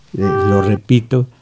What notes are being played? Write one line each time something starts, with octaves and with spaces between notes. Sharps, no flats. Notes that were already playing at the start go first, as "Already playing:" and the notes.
G4